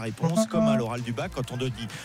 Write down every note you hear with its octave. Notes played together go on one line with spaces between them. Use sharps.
E3
A3
A3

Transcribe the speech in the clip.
réponse, comme à l'oral du bac quand on te dit